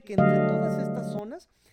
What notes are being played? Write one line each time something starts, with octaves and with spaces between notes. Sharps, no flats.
D3 F#3 G3 A3 D#5 F5